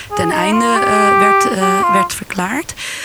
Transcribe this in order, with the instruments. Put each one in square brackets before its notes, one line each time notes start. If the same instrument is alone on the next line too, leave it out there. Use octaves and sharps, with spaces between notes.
[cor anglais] G#4
D#4
F4
G4
G4
F4